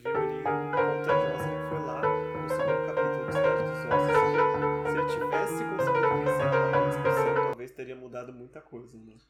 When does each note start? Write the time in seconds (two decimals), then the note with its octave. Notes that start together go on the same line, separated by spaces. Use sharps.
0.05 A#4
0.15 D#2 G4 A4
0.45 D3 G#4 A#4
0.73 B4
0.77 D3 A#4 C5
1.08 D#2 B4 C#5
1.40 D#2
1.72 D#2
2.03 D#2 A4 B4
2.35 D#2
2.50 C5
2.59 C#5
2.65 D#2 A#4 C5
2.97 D3 A#4 C5
3.28 D#2
3.35 C#5
3.44 A#4 C5
3.60 D#2
3.91 D2 B4 C#5
4.08 A#4
4.14 A4 B4
4.23 D2
4.34 A#4
4.38 A4 B4
4.54 D2
4.62 A4 B4
4.85 D2 A#4
4.97 B4
5.09 A#4
5.16 D2 B4
5.32 G#4 A#4
5.48 E3
5.79 C#3 C5
5.87 B4
5.95 A#4
6.03 A4 B4
6.11 D2
6.26 C5
6.40 C#3 C#5
6.52 A#4 C5
6.73 D2 B4 C#5
7.04 C#3 A#4 C5
7.17 A4
7.26 A#4
7.36 A4 B4